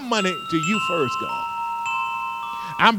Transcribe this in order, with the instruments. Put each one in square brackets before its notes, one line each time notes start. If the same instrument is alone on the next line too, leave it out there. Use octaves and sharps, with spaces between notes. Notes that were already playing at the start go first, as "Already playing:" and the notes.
[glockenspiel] E6 F7
E6
E7
C6 F7
C6
A#5
A#5
C6 E7
C6
D6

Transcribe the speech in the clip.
money to you first, God. I'm